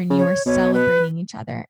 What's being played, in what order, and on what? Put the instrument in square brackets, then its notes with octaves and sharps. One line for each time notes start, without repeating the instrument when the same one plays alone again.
[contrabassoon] C#3
[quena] C#5
[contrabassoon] B2 [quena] C#5
[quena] B4